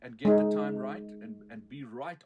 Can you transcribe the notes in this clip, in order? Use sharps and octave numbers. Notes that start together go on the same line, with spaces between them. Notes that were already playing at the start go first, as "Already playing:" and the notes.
G#3 D#4